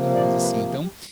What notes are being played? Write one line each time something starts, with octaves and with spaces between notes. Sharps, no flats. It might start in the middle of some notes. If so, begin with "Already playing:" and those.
Already playing: C3 F3 A#3
D5
B4
A#4
G#4
G4